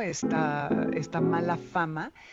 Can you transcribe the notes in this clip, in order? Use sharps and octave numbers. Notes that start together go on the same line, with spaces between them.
E3 A3 C4
E3 A3 C4
B2 G#3 C#4 F#4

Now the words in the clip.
Esta, esta mala fama